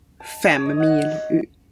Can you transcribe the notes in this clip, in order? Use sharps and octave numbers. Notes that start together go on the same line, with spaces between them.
A5
C#5
D#5
F#5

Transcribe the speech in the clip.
fem mil u-